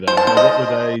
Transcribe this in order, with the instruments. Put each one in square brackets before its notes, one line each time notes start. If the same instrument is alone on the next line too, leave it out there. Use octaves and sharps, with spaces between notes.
[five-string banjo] C5
A5
C5
D#5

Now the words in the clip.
Then, know, what were they?